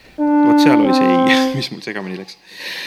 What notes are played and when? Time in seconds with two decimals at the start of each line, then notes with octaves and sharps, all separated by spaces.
0.19 D4
0.86 C4